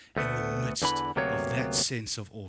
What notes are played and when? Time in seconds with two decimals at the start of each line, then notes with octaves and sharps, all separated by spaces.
0.16 D2 A3 B3
0.82 E2 D3 E3 B5
1.16 D2 C3 F#3 A#3 B3 C#5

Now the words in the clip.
in the midst of that sense of awe.